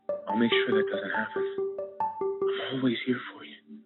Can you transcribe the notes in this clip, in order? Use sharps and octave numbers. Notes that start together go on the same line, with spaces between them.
D5
A5
G4
G4
D5
A5
G4
G4
D5
A5
G4
G4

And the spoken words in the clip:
I'll make sure that doesn't happen. I'm always here for you.